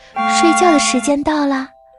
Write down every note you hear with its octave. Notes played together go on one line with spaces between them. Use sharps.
A3 F5 G5 C#6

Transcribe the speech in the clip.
睡觉的时间到了，